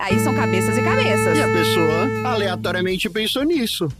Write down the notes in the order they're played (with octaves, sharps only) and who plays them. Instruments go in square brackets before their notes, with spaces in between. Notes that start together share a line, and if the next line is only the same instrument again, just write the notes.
[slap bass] A2 G3 [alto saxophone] A4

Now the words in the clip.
Aí são cabeças e cabeças. E a pessoa aleatoriamente pensou nisso.